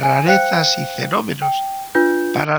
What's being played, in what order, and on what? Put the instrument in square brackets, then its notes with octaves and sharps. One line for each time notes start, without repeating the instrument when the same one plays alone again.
[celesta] G#5
C5 F5 G5 F#6 C#7
G5
D4 F4 B4 G6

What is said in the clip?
rarezas y fenómenos para